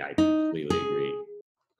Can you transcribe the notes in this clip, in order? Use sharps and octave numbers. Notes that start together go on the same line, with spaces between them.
D#4
G#4